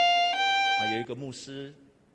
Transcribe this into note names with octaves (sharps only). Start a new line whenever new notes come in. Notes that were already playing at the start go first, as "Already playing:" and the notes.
Already playing: F5
G5